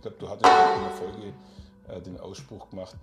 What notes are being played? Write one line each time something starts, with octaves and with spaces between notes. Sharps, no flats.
G3 A3 F#4